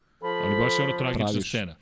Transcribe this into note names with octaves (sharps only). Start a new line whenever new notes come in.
F3 A4 B5